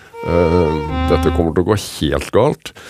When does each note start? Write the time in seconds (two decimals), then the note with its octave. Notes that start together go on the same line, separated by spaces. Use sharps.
0.16 A#4
0.92 D#2 C4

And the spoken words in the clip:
Uh, dette kommer til å gå helt galt.